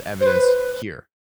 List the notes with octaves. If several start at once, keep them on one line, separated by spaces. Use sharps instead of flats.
C5
B4